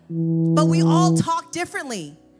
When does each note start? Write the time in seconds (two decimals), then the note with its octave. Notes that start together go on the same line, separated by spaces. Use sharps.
0.10 E3